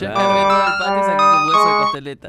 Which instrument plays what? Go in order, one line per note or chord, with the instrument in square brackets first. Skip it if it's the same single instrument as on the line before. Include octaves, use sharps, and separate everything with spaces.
[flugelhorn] G3 [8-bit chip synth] D6
[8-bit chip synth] E6
F6
[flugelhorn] G3
[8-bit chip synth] D#6
[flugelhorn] G#3 [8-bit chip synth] C#6